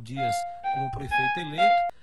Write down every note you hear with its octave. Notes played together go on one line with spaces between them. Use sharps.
F5
G5
G#5
F5